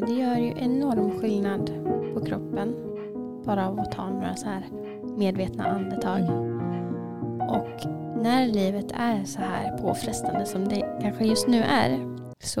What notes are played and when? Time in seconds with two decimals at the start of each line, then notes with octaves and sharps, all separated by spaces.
0.02 A#3 A#4
0.34 D#3
0.65 A#3
0.96 F#3 F#4
1.27 A#3
1.43 G#4
1.59 D#3
1.85 F#4
1.89 A#3 G#4
2.21 D#3
2.53 A#3
2.84 G#3
3.15 B3
3.46 A#2
3.77 G#3 F#5
4.10 B3
4.40 C#3
4.72 G#3
5.03 B3
5.34 A#2
5.65 F#3 F5
5.97 A#3
6.28 A#2
6.59 F3
6.91 A#3
7.22 A#2
7.40 F#5
7.53 A#3 F5
7.84 D#3
8.16 A#3
8.46 G#3
8.78 B3
9.09 C#3
9.40 A#3 F#5
9.54 F5
9.64 F#5
9.72 B2
9.88 F5
10.03 A#3
10.12 F#5
10.24 F#5
10.35 G#3 F5
10.65 B3
10.81 D#5
10.97 B2
11.28 G#3 B4
11.60 B3
11.91 B2